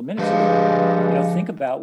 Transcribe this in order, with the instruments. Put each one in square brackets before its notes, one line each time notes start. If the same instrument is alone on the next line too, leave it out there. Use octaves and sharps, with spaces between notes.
[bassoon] G2 [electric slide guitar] F3 B4 C5 [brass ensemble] G#3 F5